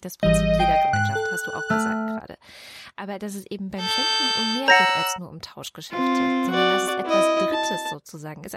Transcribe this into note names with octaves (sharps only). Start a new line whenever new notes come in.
G#1 E3 G3 D#5
G5 C7
G#2 F#6
A4
A3 F6
A4 G6
C#5 F#5 A#5 E6 F#6 A#6 C#7
C4 F4
F#4 D5
E4 D#5
A5